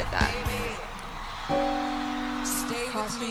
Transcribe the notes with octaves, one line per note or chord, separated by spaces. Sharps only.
B3 D4 C#5 G5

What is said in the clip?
of that. Costume